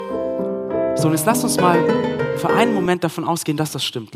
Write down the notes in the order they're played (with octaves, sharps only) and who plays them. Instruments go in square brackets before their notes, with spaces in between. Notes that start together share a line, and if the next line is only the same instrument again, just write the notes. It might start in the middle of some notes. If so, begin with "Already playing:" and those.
Already playing: [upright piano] G3 [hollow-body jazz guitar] A#4 C5
[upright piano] C4 E4 A4
G3
C4 E4 A4
D#3
G#3 B3 D4
[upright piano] D#3 [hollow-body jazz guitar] B4 C#5
[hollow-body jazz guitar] A#4 C5
[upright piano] G#3 B3 D4 [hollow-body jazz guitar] A4 B4
[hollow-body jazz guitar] A4 B4
[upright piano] D3 [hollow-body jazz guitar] A#4 C5
[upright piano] G3 A#3 D4 G4 [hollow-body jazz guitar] A#4 C5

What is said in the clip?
So, und jetzt lasst uns mal für einen Moment davon ausgehen, dass das stimmt.